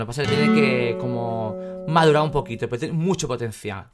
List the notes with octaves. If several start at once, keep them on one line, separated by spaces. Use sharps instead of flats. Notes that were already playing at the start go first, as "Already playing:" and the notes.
F#3 A3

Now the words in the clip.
Lo que pasa es que tiene que como madurar un poquito, pero tiene mucho potencial.